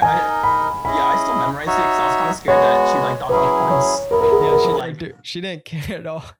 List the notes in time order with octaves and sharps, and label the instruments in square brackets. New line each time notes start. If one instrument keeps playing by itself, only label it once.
[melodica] D#4 A#4 D#5 [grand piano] G#5
[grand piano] B5
[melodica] C#4 E4 G#4 D#5 [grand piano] B5
[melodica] D#4 F#4 C#5 E5
[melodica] G#3 B3 F#4 [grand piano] C#5
[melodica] F#3 C#4 E4 G#4 [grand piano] B4
[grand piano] C#5
[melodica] F#3 B3 E4 [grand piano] A#4
[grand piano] A#4
G#4
A#4
A#4